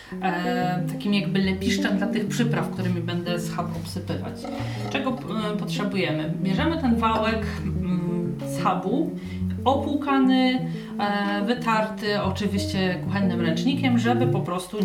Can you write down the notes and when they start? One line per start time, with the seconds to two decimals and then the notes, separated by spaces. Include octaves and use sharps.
0.12 F#3
0.28 D#4
0.44 B3
0.62 D#3
0.78 C4
0.94 C4
1.12 D#3
1.27 G3
1.44 F2
1.61 G3
1.78 D4
1.94 A#3
2.11 G3
2.27 D3
2.44 A#3
2.61 F#3
2.77 A#2
2.93 A#2
3.10 E3
3.27 A3
3.44 E3
3.60 G2
3.77 G2
3.93 G2
4.10 F#3
4.26 A#3
4.43 C#4
4.60 A#2
4.76 G#3
4.93 G#3
5.10 C#3
5.27 F3
5.43 F3
5.59 E3
5.76 C4
5.93 C3
6.09 D#4
6.26 E3
6.43 C4
6.59 E2
6.76 E2
6.92 A#3
7.09 E2
7.25 G#3
7.42 E2
7.58 D#3
7.76 F#3
7.92 D#3
8.08 A3
8.26 C#3
8.41 C#4
8.58 F3
8.75 C#4
8.92 F3
9.09 F#3
9.25 F#2
9.41 F#2
9.58 A3
9.75 A3
9.91 C4
10.08 G4
10.24 G3
10.41 B3
10.58 E3
10.74 A3
10.91 A3
11.08 F#3
11.24 D#4
11.41 A#3
11.57 E3
11.74 G3
11.90 G3
12.07 C#3
12.24 F#2
12.40 F#2
12.57 D#4
12.73 D3
12.90 D3
13.07 G#2
13.23 A#3
13.40 F3
13.56 F3
13.73 A#2
13.90 A#2
14.07 F4
14.23 D3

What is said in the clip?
e, takim jakby lepiszczem dla tych przypraw, którymi będę schab obsypywać. Czego e, potrzebujemy? Bierzemy ten wałek mm, schabu, opłukany, e, wytarty oczywiście kuchennym ręcznikiem, żeby po prostu